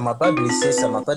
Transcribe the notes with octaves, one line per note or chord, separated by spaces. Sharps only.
D#4
F4
C4
B4
C4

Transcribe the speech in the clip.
m'a pas blessé, ça m'a pas